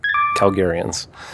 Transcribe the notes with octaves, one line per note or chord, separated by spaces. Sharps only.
G#6
A6
D6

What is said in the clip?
Calgarians,